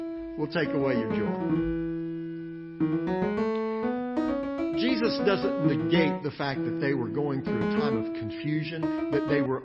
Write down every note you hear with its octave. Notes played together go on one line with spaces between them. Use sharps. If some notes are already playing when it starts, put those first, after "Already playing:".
Already playing: E4
C#4
C#4
A3
G#3
F#3
E3
D#3
E3
D#3
E3
F#3
G#3
A3
B3
D#4
C#4
C#4
E4
E4
D#4
C#4
B3
C#4
D#3
E3
F#3
E3
G#3
G#3
A3
E4
D#4
E4
D#4
C#4